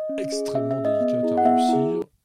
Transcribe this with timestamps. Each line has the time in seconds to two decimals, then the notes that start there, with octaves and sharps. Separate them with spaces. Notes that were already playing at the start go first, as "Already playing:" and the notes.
Already playing: D#5
0.09 C#4
0.32 G#4
0.55 C#4 E5
0.71 E5
0.78 G#4
0.85 D#5
1.00 B3
1.23 E4 G#4
1.37 F#5
1.45 B3 E5
1.69 E4 G#4